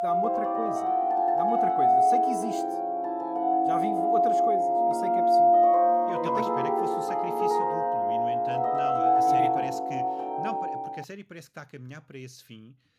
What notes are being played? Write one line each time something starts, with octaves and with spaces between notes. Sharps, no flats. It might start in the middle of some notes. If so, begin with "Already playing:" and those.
Already playing: F5
G3
E4 C5
C#5
C4 D5
A3 D#5
A3 E5
F#5
F4 G5
D4
A5
F4 G#5
A5
F3 G#5
C#4 F#5
E5
A3
F#5
G#3
G#3
E4
C#4
F4 G5
F3
C#4
A3
E4 A5
F3 G#5
C#4 F#5
A3
G#3
G#3
F4 F5
C#4
F3
F3
D#4
A#3
A#3 F5
A#3
F4
D4
D#4 D#5
A#3 C#5
C5
A#3
D#4
C5
A#3 B4
A#3 B4
A4
F4 G#4
G4
D4
G#4
F3 A4
F3
D#4 G#4
A#3
A#3 G#4
A#3 A#4
C5
F4
D4
G#3
G#3
D4
B3
E5
A3 D#5
A3 E5
F5
E4 F#5
C#4 G#5
A5
F4
F#3
C#4
A3
F#3
F#3
D#4 G5